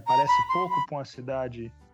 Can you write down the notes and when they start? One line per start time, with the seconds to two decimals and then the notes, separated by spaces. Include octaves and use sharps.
0.07 A#5
0.28 B5
0.49 C6
0.70 B5